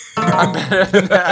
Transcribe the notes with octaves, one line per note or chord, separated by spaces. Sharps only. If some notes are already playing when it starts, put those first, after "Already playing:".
A3
F3
B2
F#3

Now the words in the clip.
I'm better than that.